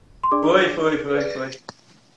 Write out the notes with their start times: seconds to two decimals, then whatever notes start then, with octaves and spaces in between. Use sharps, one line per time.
0.24 C6
0.31 D4 G#4 D5 D6
1.13 G#4 B4 D5